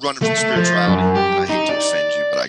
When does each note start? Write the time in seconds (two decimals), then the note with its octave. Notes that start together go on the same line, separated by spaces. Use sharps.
0.22 A3
0.56 F3
0.87 F#2
1.15 G4
1.49 D#4
1.69 D5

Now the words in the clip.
running from spirituality, and I hate to offend you, but I